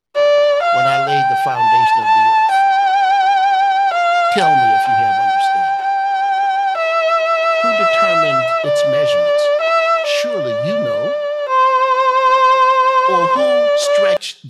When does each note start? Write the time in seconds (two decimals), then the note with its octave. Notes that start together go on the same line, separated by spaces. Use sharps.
0.16 D5
0.63 F5
1.09 G5
1.57 A5
2.05 A5
2.51 G5
3.93 F5
4.40 G5
4.88 G5
5.82 G5
6.77 E5
8.66 D5
9.61 E5
10.07 D5
11.49 C5
13.38 D5
13.85 D5